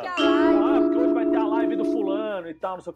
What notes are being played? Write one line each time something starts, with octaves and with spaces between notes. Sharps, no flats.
D4 E4 F4 G#4 E5